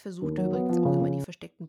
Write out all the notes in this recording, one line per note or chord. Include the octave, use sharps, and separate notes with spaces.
D#2
F#3
B3
F3
C#3
C#3